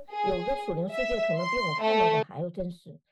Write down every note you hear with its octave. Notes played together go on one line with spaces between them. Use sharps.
G#4
E5
C6
A3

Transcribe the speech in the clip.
有个属灵世界可能比我们看到的还要真实。